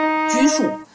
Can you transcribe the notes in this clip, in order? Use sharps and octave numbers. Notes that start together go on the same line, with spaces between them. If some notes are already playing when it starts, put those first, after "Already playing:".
Already playing: D#4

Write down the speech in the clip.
拘束，